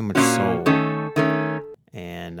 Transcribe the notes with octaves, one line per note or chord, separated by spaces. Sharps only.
A#2 F3 A#3 C#4 F#4
D#3 A3 C#4 A4
D#3 A3 C#4